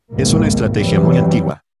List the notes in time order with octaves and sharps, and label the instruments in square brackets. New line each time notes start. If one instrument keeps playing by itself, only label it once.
[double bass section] G#1 C#2 G#2 B2 A#3
F#2 C3 E3 F#3 G3